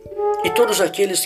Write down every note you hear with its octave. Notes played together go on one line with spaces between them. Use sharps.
G4
G#4
A4
A#4